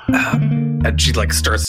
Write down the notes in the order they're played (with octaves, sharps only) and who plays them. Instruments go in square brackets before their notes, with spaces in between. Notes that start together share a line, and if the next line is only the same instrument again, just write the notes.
[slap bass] A#2 C4
D3 A#3
A3
A#3
D3
D#2
D#2
D#2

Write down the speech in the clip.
Uh, and she like starts